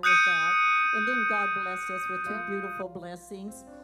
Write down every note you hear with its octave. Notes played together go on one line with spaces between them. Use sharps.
D#6 F#6 G6 C#7 D#7